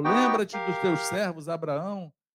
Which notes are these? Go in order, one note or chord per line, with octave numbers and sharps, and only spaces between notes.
B3 D#4 F#4 G4 G5
G4 A#4 F5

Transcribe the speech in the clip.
Lembra-te dos teus servos Abraão,